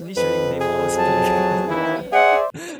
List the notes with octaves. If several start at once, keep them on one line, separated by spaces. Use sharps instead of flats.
F2 B4
G#4
F#3 A5
D#2 E3 E4
G#4 C5 D5 E5 F#5